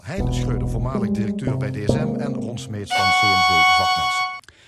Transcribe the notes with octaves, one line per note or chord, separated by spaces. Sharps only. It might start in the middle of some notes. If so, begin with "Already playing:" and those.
E1 C2 B2
G3 G#3
C3
C3 G#3 A#3 C4
F#5 C#6